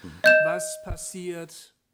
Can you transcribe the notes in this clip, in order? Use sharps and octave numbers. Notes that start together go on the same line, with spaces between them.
D#5 G6 E7